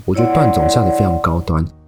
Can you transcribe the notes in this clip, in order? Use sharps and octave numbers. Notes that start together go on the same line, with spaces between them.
E4 C#5 D5 F#5 C6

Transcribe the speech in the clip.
我觉得段总下得非常高端。